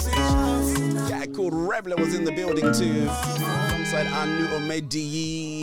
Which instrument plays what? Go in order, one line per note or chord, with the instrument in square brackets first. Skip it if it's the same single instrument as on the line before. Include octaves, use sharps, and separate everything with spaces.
[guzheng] C#3 B5
[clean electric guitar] G3 D4 [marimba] E4
[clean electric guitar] D#4
[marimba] D4 A#4
[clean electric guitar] B2 A3 A#3 [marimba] D5 E6 F6
[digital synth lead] D#3 [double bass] G3 [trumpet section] G#4 [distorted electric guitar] G5